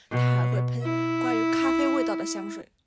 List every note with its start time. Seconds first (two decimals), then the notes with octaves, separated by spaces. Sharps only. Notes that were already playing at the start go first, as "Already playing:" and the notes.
0.10 B2
0.82 E4